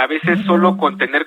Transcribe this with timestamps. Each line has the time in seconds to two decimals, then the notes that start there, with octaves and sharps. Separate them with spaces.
0.23 E3
0.28 G#3
0.33 F#3
0.39 A3
0.44 G3